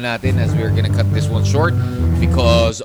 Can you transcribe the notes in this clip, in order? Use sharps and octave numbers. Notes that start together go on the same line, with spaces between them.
G2 F3
E3
D#3
D3 E3
G2
G2
D3
G2
B2
B2
E2 D#3
E3
E2 F3
E2 E3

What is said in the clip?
natin as we're gonna cut this one short because